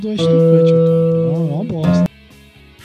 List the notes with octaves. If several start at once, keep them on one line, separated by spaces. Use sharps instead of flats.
E3
F2